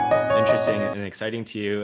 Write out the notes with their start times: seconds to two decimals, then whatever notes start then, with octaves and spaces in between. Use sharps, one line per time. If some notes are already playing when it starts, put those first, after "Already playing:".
Already playing: F#5 G#5
0.11 D#5
0.30 C#5
0.49 D#5
0.67 D#5